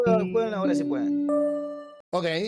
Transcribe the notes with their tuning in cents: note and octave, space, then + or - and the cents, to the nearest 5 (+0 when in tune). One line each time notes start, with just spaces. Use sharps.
F#3 -15
D4 -30
D5 +10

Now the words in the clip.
No. ahora si pueden. Ok.